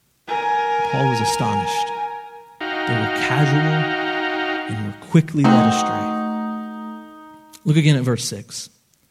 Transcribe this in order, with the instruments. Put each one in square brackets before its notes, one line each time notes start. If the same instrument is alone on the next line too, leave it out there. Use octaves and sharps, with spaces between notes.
[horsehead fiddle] A#4 G#5
[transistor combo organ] D#4 F#4 F5 G5 A#5
[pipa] D#3 C4 F#4 [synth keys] A3 [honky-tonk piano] D#4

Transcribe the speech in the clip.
Paul was astonished. They were casual and were quickly led astray. Look again at verse 6.